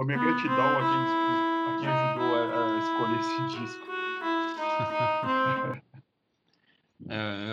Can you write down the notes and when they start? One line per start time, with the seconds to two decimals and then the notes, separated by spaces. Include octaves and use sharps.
0.14 B3
0.48 C4
0.82 E4
1.84 D#4
2.19 E4
2.53 E4
3.55 F#4
3.89 F#4
4.23 E4
4.58 D#4
4.92 D#4
5.26 C4